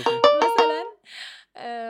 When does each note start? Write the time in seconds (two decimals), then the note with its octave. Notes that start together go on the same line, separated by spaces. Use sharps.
0.06 A#4
0.24 D5
0.42 A#4
0.58 A#4